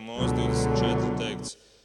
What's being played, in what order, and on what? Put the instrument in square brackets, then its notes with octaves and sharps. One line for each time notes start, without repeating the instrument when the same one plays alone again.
[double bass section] C#2 B2 D3 F#3